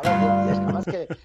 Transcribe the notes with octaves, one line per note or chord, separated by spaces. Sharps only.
D2 G2 F4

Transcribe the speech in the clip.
A ver, es que además que